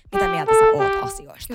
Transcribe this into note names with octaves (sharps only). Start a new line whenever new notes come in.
G4
A4
G4